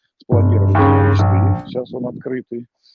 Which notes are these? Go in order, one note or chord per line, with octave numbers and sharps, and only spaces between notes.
F1 G2
D#2 C#3
A#1